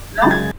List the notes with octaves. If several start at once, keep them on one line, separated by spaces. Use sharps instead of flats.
F#2 C#3 G#3 A6
G#6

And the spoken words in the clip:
¿no?